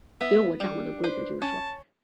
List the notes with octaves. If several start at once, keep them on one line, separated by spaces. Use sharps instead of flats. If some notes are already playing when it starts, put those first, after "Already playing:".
B3 E5
G3 D4
B4 C5
C#4 A5